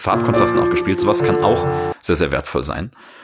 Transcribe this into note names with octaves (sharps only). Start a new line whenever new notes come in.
A#2
F3 D5
F3
F3
F3
D3
F2
D3